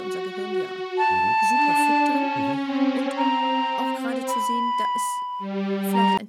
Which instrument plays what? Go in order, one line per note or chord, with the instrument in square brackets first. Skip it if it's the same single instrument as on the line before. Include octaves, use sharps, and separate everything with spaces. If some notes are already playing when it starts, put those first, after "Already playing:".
Already playing: [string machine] F#4
[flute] A5
[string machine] D4
C#4
C4
[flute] A#5
B5
[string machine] G3
[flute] A#5